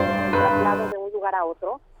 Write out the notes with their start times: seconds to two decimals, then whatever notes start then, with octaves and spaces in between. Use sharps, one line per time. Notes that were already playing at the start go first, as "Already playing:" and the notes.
Already playing: G2 C5 D5
0.33 G2 B4